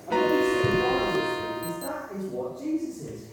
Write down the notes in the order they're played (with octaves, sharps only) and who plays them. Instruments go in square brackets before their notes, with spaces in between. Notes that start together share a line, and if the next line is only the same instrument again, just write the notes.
[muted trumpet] D#4 [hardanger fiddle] F4 [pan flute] F#4 [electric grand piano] B4 A#5